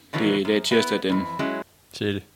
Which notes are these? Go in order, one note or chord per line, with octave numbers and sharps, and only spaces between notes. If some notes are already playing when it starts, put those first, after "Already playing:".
B2 D#3 E3 F#3 A#3
F#2
B3 E4
F2 E3
F#3 G#3 C#4 E4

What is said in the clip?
Det er i dag tirsdag den Siger det.